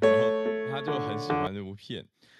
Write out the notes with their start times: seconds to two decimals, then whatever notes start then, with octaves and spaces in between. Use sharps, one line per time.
0.02 A3 C#5
0.46 A3
0.88 D3
1.30 D3